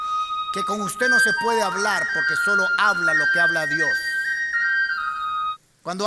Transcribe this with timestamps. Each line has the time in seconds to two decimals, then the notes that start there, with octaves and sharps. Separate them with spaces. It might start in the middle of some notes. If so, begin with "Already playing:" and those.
Already playing: D#6
1.00 G6
1.37 A#5
1.63 D#6
1.72 F6
1.91 A#6
2.08 G6
2.27 F6
3.07 A#6
3.17 G6
3.61 A#6
3.70 G6
3.79 A#6
3.89 G6
4.25 A#6
4.53 F6
4.62 G6
4.89 F6
4.98 D#6